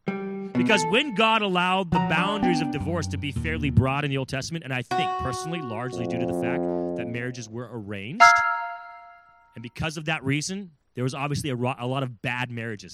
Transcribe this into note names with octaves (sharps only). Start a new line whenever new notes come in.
G3
B2
A4
F3 F#3 A#5
D4
B3 D4 G5
F#2
D#2 A#2
F#4
F2
F5 A#5 E6 F6 G#6 C7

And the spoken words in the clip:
Because when God allowed the boundaries of divorce to be fairly broad in the Old Testament, and I think personally, largely due to the fact that marriages were arranged, and because of that reason, there was obviously a, ro- a lot of bad marriages